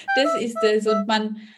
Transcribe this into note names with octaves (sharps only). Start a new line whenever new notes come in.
G5
E5
E5
E5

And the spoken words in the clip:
Das ist es. Und man,